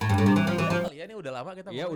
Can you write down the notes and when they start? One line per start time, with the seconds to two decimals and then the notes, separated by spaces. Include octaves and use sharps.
0.01 A2
0.09 G2
0.18 A2
0.26 C3
0.36 E3
0.47 F3
0.58 E3
0.70 F3